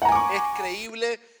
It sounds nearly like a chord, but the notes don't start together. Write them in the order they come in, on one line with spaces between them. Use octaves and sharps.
F#5 A#5 G#5 D6 C#6